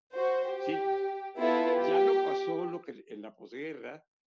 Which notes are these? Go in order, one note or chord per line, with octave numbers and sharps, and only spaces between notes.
F#4 C5
G4
B3 E4 F4 A4 B4
G4